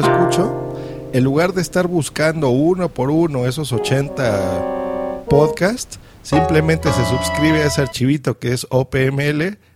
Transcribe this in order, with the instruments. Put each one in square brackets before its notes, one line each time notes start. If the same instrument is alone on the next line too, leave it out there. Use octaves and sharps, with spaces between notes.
[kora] C3 D#3 D4 F4
[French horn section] D#2 F#3 G#4
F#3 G3 C4 C#5 D5
G#3 A#3 A#4
[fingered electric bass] E2 [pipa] F#4 G#4 C#5
[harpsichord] F3 C#4 D4 [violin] E5 B5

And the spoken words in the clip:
escucho, en lugar de estar buscando uno por uno esos 80 podcasts, simplemente se suscribe a ese archivito que es OPML